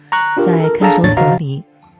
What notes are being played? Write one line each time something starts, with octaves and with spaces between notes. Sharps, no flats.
A#5 C#6 F#6
D4 F4 G4 A#4
A4 A#4
D4 G#4 A4 F5 A5 A#5
A1 D#2 A2 D4 C#5 A6
C#3 F#4 C5 D#5 F5 A#5